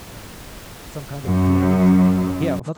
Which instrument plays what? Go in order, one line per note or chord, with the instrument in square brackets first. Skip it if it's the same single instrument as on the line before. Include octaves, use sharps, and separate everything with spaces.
[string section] F#2